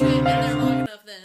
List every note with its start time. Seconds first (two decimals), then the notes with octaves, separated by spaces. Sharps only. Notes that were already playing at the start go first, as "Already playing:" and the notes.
Already playing: D2 C3 C5
0.26 F5
0.62 C3